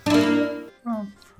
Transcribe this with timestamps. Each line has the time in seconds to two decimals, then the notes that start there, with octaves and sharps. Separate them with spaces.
0.06 D4
0.10 E4
0.14 A#3